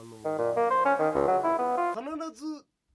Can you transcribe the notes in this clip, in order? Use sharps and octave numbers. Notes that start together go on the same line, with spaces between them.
D#3
A#2
A#3
C5
C#4
D#3
C#2
F#3
E4
B3
F4